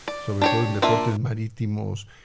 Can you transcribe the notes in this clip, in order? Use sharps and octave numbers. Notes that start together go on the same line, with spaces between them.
D5
D4 G4 C#5
A#3 D4 F4 E5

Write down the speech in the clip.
sobre todo en deportes marítimos